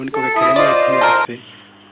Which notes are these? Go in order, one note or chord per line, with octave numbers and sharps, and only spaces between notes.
A4
E4 D#6
F4 C5 D5 D#5
A4 A#4